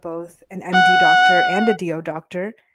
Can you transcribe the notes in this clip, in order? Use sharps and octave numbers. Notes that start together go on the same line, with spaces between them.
F#5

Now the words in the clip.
both an MD doctor and a DO doctor